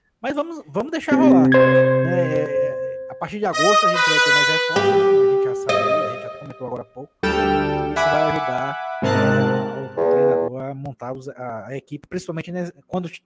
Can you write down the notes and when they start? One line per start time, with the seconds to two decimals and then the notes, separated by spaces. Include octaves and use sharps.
1.11 C3
1.52 C5 G#6
3.54 D#5
3.96 B4
4.76 G4
5.69 D#5
7.23 D2 G3 A4 G5 F6 E7
7.96 E5 F#5 G#5 B5 D6
9.02 G#2 C3 A#4 A5 F#6
9.97 E2